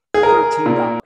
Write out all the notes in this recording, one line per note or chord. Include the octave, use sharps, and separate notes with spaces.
G#4
A#4
A#2